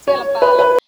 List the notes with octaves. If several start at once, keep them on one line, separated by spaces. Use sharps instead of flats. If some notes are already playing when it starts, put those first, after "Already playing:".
C#5
B4
B4